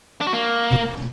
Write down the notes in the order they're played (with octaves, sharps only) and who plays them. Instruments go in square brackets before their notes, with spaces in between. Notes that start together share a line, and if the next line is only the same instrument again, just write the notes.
[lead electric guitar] D4
F#4
A#3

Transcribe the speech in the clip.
do,